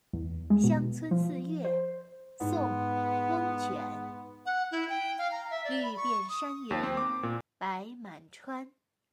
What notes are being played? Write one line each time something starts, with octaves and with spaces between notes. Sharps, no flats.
E2
G#3
B2
F3
C5
G#2 B3
F#5
E4
G5
F5
A#5
E5
D5
B5
C#6
D#6
D#2
C4
D6
A#2